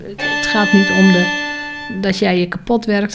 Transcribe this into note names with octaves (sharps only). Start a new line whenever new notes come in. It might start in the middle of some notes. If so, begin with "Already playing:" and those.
D4 A5